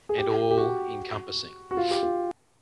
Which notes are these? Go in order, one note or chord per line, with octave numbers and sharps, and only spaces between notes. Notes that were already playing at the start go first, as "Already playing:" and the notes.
G#4
G4
G4
F#4
F#4
F4
G4
F4